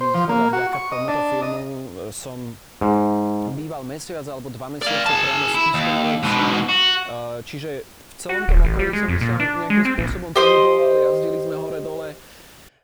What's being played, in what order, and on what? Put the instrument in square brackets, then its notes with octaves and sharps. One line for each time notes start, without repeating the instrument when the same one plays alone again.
[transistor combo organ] C5
F3
A#3
F#4
C#6
D#5
D4
D#5
[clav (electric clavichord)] G#2
[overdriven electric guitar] D5 F5
G#4 A5
E4
D#2
G#2 B2
F#4
[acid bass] F#4
D1
A1
G3
G#3
F2
A#2
D4
G#3
C4
A#1
[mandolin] G4 C5 D#5